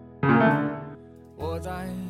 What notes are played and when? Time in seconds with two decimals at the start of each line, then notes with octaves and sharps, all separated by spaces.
0.23 C#3
0.29 A#2
0.35 A#3
0.40 A3
0.46 D3